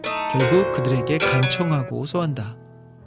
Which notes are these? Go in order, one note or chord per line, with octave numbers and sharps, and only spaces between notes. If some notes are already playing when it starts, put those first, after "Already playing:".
A3 D#4
A#2 D3 F#4 C5
F3 G3 A#3 B3
F#3